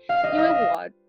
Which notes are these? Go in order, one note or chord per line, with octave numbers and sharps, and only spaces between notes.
F5
D#5
D#5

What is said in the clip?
因为我。